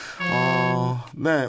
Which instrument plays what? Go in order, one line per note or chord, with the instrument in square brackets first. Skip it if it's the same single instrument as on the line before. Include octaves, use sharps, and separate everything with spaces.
[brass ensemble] F3 [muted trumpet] C#5